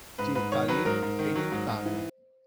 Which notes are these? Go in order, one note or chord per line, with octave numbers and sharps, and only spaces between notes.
G#2 B4
G#2 B4
D#3 C#5
F#3 B4
G#2 A#4
G#2
D#3
F#3
G#2
G#2
E3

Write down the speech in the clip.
de, dali é inevitável.